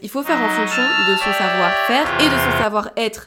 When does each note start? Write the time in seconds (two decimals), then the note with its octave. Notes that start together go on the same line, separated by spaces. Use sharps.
0.24 F#3 D#4
0.70 A5 E6 F6
1.20 G4 C#5 D5 E5
2.02 E2 C3 F4